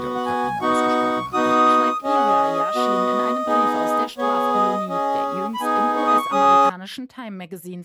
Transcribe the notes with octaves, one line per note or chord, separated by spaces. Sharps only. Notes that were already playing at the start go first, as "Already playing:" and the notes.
Already playing: B3 F#4
F#5
G#5
B3 D#4 F#4 C#6
B3 D#4 F#4 D#6
C#4 G#4 D#5
F#5
D#5
B3 F#4
B3 D#4 G#4
B3 G#4 C#5
D#5
C#4 G#4 D#5
B5
B3 D#4 G#4 G#5
C#6
D#6
C#6
C#4 G#4 D#6